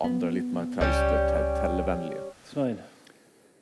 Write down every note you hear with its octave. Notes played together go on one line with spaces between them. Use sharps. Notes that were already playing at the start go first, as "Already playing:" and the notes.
B3
C#2 G3 C#4 G4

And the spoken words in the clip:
andre litt mer trauste, tellevennlige. Svein.